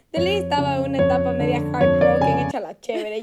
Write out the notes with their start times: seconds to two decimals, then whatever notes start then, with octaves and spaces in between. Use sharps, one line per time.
0.17 F2 C#5
0.58 C#3
0.99 F2 C#5
1.40 D3
1.81 F2 C#5
2.01 D5
2.21 C#3 G#5